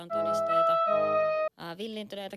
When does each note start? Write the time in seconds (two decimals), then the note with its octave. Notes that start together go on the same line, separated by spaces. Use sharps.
0.11 G#2 E3 G#3 E5
0.49 E5
0.86 G#2 D#3 G#3 D#5